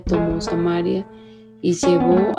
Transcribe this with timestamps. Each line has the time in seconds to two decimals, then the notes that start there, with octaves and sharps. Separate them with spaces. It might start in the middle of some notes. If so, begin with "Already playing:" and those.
0.07 F#3
0.13 G#3
0.30 G#3
0.47 A3
1.83 C#4
2.00 B3
2.11 G#3
2.17 A3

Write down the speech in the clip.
tomó Samaria y llevó